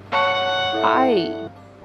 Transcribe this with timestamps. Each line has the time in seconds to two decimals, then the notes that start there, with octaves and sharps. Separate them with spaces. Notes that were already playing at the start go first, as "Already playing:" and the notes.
0.12 C#5 F#5 A5 C#6
0.73 E4 A4 E5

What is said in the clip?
I